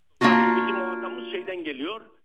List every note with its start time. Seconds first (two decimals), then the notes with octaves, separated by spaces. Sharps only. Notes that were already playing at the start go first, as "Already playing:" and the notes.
0.21 A#3 C#4 D4 F4 F#4